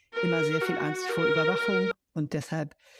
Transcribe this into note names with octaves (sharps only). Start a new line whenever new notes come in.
A#4
F#4
A#4
A#4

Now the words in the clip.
immer sehr viel Angst vor Überwachung und deshalb